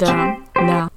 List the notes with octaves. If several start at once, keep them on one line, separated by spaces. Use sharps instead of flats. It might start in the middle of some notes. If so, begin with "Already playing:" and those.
C4 G4 C5
C4 G4 C5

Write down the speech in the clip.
Да, да.